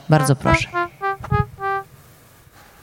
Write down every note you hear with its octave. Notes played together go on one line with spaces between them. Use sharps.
C4
E4
F4
G4
G#4
G4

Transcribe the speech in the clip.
Bardzo proszę.